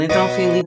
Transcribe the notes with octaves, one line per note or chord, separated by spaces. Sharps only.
B2 F#3 B3 D#5